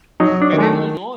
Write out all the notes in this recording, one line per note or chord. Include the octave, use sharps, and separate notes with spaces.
F#3 D#4
D4
D#3
G#3
A3